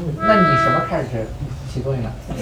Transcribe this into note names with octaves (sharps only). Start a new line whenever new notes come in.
E4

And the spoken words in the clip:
那你什么开始起作用了？